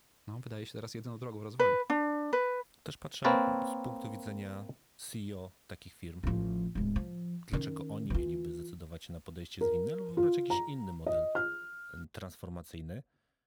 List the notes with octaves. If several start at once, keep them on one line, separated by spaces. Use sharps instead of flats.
B4
D4
B4
A#3 C4 A#4 B4 C#5 A5
A1 F3
D1 G#3
F3
D#3 C#4
E3 F4
A#4
F4
A#5
D#5
F6